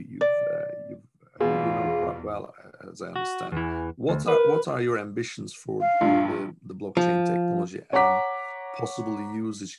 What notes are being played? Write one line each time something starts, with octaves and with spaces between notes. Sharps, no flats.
D5
E2 B2 F4 G#4
F#4
E2 E3
D2
A#4 B4
F5
A#1 G2
F3
C#5 F#5 A#5 D6 B6